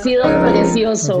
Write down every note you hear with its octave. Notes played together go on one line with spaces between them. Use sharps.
C#2 F3 C4 D#4 A#4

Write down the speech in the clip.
Ha sido precioso.